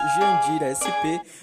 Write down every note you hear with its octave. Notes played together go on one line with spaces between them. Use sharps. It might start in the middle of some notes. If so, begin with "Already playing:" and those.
Already playing: F5 G#5
G#4 D5
G#4 D5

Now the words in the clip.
Jandir SP,